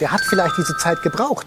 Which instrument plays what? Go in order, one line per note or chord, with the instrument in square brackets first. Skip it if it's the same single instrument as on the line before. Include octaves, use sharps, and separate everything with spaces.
[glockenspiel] G6
E6
E6
D#6